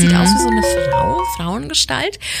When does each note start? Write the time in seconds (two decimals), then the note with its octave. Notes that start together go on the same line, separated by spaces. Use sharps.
0.07 F#6
0.26 A5
0.39 F4
0.52 A#6
0.63 C#5
0.77 C5
0.93 A#5
1.19 C#6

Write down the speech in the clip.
Sieht aus wie so eine Frau, Frauengestalt.